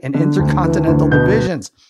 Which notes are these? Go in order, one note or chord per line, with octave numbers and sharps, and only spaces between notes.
D3
D2
E3
D2
B2 G6